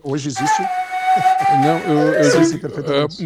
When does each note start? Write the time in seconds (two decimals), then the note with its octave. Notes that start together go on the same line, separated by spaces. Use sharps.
0.36 G5
0.45 A5
0.54 G5
0.64 F#5
1.39 G5
1.58 G5
1.63 F#5
1.98 B4
2.07 C5
2.14 D#5
2.24 B4
2.33 E4